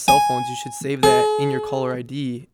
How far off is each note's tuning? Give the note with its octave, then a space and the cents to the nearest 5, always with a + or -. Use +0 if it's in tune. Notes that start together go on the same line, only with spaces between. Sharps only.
G#5 -5
G#4 +45